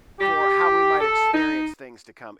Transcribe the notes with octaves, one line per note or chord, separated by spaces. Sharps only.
G4
A4
D#4